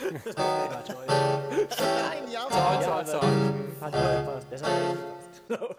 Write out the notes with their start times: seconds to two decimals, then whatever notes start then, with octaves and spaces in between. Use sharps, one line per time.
0.37 D#3 F#3 B3
1.08 C#3 E3 A3 D4 G4
1.79 E3 A3 C#4 E4 G4
2.50 D#2 D3 F#3 A#3
3.21 F#2 C#3 E3 G3
3.93 C#2 B2 G#3
4.63 C#3 F3 A3 C#4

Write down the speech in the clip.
nee, war toll. Nein, ja, toll, Ja, toll, toll. wirklich. Hm, hat, hat gepasst. Das hat echt gepasst.